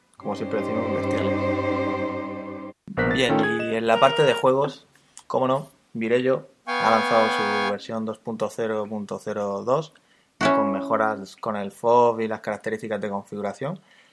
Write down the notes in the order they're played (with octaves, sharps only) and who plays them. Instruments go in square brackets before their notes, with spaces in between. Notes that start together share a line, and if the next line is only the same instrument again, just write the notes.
[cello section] G2 C#4 D#4 G4 C5 D5
[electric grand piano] A#1 B3 A#4 C5 F#6 B6
A6
D#3 C#4 F4 A4 G5
G#4 G#6
D#5 E7
[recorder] A#4
[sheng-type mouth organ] B3 F5 G5 G#5 C#6
[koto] C#4 E4 F#4